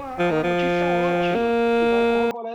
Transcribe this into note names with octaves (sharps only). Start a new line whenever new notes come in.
F3
D#3
F3
A#3